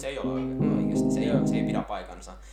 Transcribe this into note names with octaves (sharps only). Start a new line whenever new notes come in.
C3
D#3 G#3 B3
C3
D#3 G#3 B3
C3